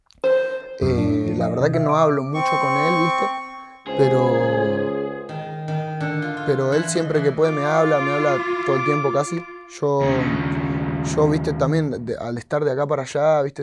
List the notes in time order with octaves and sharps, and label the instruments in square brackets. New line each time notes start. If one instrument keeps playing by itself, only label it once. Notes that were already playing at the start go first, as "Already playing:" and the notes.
[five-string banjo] C5
[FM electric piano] F#2
D4
F3
D#5
C3
E5
D6
[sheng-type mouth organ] C4 C#6
[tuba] C#2 [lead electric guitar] G#4 [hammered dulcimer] C5
[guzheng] D#3
D#3
D3
F4
F4
E3
D#5
E3
[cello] F4 [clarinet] D6
[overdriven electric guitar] D#2 C#3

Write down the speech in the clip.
Eh, la verdad que no hablo mucho con él, ¿viste? Pero, pero él siempre que puede me habla, me habla todo el tiempo casi. Yo, yo ¿viste? También al estar de acá para allá, ¿viste?